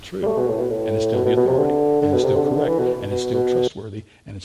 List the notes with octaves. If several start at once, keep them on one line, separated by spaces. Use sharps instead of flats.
G3
A3
B2
A2
B2
A2
B2
B2
B2
C3
D3
D3
B2
C3
D3
D3
D3
E3
B2
B2
B2